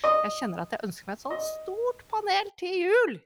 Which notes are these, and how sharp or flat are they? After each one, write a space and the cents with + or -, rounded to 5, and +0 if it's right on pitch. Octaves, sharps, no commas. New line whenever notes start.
D#5 -10
D#5 +10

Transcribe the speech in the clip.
Jeg kjenner at jeg ønsker meg et sånt stort panel til jul!